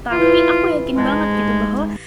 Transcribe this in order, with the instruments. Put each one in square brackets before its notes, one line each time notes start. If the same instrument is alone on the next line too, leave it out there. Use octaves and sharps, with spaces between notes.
[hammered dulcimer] E3 [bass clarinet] F4
[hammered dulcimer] G#2 A5 [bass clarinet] G#3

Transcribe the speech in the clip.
Tapi aku yakin banget gitu bahwa